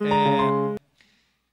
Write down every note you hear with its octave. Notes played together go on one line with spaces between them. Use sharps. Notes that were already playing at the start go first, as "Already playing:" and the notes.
Already playing: G#3
A#5
C#3
C6